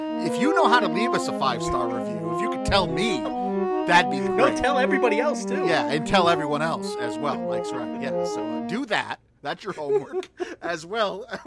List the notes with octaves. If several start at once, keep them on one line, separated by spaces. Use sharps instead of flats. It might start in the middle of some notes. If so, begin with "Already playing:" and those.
Already playing: D#4
A#3
B4
G4
D#4
A#3
F4
C4
G#3
E3
F4
C4
G#3
E3
F4
C4
G#3
E3
F#4
D#4
B3
G3
F#4
D#4
B3
G3
F#4
D#4
B3
G3
F#4
D4
A#3
G3
F#4
D4
A#3
G3
F#4
D4
A#3
G3
G#4
D#4
A#3
F3
G#4
D#4
A#3
F3
G#4
D#4
A#3